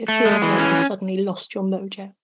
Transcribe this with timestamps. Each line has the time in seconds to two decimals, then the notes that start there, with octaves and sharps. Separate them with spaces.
0.08 A3
0.25 G#3
0.42 E3
0.58 C#4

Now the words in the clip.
It feels like you've suddenly lost your mojo.